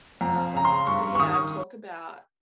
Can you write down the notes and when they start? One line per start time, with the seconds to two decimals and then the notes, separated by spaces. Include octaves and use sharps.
0.21 F2 A#5
0.54 C#3 A#5
0.65 C6
0.87 G2 C#6
1.15 C#6
1.19 D#3 D#6